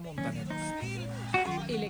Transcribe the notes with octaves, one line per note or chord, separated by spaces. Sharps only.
D#3 F#3 A#3 C#4
D#4
A#2 G#3 C4
F#4
D#3 F#3 C#4 F4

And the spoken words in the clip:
Montaner. Y le